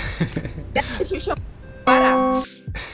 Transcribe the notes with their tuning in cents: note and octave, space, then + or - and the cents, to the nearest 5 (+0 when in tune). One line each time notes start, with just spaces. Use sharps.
C4 -20 C#6 +0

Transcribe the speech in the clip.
Uhum. Deixa eu chamar parar.